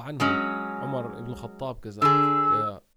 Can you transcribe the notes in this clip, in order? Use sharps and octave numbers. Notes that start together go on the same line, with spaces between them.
F#3 G#3 C#4
D3 G#4 E6